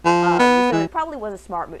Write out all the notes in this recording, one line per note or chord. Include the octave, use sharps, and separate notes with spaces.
F3
B3
E3